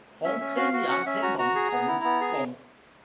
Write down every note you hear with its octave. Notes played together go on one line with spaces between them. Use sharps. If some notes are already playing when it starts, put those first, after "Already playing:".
C#4 E5
C#4
F#4 F5
F#4
C#4 F#5
C#4 E5
F#4 A#5
F#4 A#5
G#4
B3
E4
B3
G#4